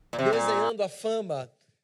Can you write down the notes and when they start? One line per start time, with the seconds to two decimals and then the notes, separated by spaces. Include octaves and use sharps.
0.13 A#2
0.19 C3
0.33 A#2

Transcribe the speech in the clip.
desenhando a fama